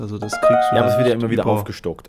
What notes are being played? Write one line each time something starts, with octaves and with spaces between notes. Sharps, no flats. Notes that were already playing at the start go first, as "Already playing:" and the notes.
G#5
F5
D#5
F#5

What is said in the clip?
Also das kriegst du ja, aber es wird ja immer wieder über- aufgestockt.